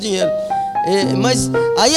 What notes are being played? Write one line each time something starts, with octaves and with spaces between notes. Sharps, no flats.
D#5
G5
G#5
C3
A#4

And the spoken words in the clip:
dinheiro. É, mas aí